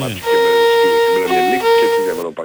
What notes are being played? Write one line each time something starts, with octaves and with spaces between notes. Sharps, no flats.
A#4
F#4
A#4